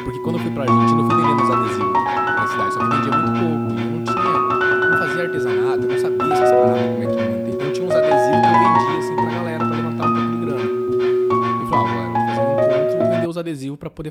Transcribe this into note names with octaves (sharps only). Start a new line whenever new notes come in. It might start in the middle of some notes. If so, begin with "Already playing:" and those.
Already playing: B2 B5
A#2
A#2 C#6
A#2 D#6
B5
C#6
B2 E6
C#6
B2 A#5
G#5
E6
F#6
B2 C#6
C#6
A#2 D#6
E6
E6
A#2
A#2
B2 E6
D#6
C#6
D#6
B2 E6
F#6
E6
F#6
B2 E6
B2
B2
B2 E6
F#5
D#5
B4
A#2
A#2 C#5
B2
B2 D#5
G#5
A#2 G#5
G#5
B5
C#6
B2 A#5
A#2 A#5
A#2 E6
A#2 D#6
B2
B2
A#2 C#6
A#2 B5
A#2 G#5
C#5
B2 D#5
A#2 E5